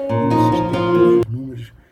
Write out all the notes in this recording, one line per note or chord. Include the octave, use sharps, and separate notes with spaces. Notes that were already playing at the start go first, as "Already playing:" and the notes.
Already playing: C#4
A#2
F3 D#4
F3
F3 F4
A#3